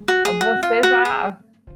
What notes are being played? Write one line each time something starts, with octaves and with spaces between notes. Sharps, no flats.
F#4
G#4
F#4
F4
F#4
G#4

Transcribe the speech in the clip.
você já,